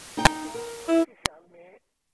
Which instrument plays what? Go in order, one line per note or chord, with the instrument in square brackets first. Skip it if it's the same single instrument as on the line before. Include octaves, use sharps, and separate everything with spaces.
[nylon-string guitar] D#4 G5
A#4
[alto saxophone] E4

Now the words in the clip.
تو کیا آپ کے خیال میں